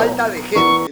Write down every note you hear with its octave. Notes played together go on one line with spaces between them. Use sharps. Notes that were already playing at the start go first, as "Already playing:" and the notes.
Already playing: B2 F#3 B3 E4 A#4
E3 B3 E4 A#4 D5 C#6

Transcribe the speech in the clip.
falta de gente.